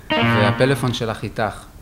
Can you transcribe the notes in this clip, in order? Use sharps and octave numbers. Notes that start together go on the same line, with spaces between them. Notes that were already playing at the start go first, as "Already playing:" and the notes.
D#4
A#3
A#2